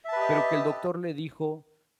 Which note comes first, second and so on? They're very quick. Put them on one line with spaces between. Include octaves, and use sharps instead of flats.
E5 A5 B4 G4 D#5